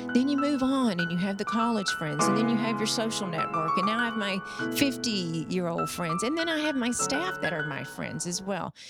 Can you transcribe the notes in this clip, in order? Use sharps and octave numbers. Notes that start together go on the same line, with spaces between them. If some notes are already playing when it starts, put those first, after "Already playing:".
Already playing: B2 G#3 B3 E4
F#6
E6
F#6
D6
E6
F#6
C#3 E3 G#3 B3 E4 D6
E6
D6
C#6
D6
F#6
B2 A3 E4 F#6
E6
D6
F#6
G#6
F#6
D3 F#3 C#4 E6
F#6
F#6
G#6
F#6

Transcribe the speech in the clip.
Then you move on and you have the college friends, and then you have your social network. And now I have my 50 year old friends, and then I have my staff that are my friends as well.